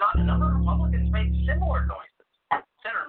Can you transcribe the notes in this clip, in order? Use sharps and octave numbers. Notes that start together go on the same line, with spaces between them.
C#2 A2 F3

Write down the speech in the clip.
not, a number of Republicans made similar noises. Senator